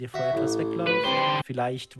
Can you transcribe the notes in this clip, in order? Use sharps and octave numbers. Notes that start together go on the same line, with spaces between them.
F#4 E5
A1
B4
D3 G3 C4 C6